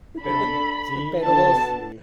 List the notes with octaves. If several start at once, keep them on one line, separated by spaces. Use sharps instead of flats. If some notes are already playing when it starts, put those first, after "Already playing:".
D4 A4 B5
B3 D4 A4 A5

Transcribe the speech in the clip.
pero sí. Pero dos.